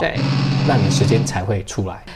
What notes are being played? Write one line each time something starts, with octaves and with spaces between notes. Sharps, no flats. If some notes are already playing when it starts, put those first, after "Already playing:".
B1 C#3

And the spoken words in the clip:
对。那你时间才会出来。